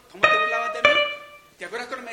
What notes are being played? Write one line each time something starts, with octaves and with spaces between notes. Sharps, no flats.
D#5
D5
D5